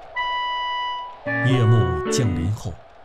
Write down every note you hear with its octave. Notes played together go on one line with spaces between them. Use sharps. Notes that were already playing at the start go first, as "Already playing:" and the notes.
B5
A#2 C#4 D5 G#5
B2 F#4 F#5
A3 D4 A4
D3 B3